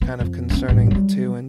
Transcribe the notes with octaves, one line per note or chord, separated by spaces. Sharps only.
B3
F2
B3 C#4
A1 G2
F#3 G3